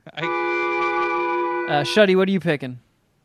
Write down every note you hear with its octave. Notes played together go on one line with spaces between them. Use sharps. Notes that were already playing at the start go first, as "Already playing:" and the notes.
F4 G#4 B4 D6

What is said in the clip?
I Uh, Shuddy, what are you picking?